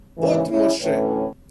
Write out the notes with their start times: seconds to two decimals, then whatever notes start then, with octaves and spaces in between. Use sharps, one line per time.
0.18 D#2 G#2 C#3 E3
0.50 C#3 C#4 E4
0.81 D2 A2 E3 C#4 B4 C#5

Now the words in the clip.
от Моше.